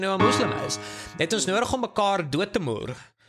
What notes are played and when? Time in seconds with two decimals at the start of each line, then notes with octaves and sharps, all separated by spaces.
0.20 G#2 C#6